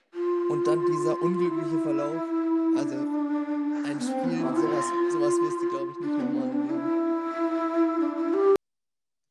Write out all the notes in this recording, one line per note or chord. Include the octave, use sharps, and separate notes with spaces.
F4
E4
D4
B3
C4
B3
E4
F4
D4
B3
C4
D4
E4
D4
E4
G4